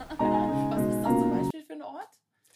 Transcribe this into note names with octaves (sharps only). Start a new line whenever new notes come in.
B2 G#3 D#4 A#5
G#5
C#3 G#3 D#4
B2 G#3 D#4
B2 A#3 C#4 F4 A#5
C#3 F#3